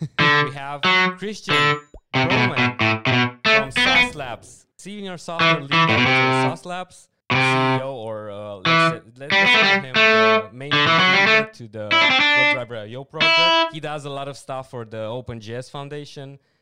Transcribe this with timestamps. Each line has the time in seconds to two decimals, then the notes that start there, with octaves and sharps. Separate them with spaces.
0.20 D3
0.84 F#3
1.50 D3
2.15 C3
2.31 C3
2.37 B2
2.58 B2
2.81 A2
3.07 C3
3.12 B2
3.46 A3
3.77 B3
3.87 C4
3.96 B3
5.40 E3
5.73 E3
5.89 A2
5.97 B2
6.06 C3
7.31 B2
7.35 C3
8.66 E3
9.32 G3
9.46 B3
9.54 A3
9.63 G3
9.96 A3
10.73 D3
10.87 E3
10.99 F#3
11.13 G3
11.27 A3
11.92 E4
12.02 D4
12.10 C4
12.20 D4
13.22 E4